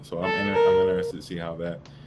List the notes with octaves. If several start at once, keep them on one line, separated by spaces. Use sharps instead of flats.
A4
A#4